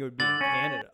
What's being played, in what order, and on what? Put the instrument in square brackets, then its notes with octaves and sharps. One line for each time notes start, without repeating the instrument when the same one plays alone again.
[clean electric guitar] D3 [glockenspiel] A6 F#7
[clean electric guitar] C#4